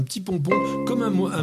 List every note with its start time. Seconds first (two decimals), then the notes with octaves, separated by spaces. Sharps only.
0.51 C#2 C5